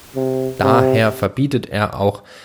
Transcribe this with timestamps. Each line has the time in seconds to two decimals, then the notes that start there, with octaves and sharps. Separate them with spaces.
0.16 C3
0.63 C3